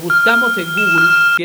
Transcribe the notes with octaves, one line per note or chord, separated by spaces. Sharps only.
F6
E7
F6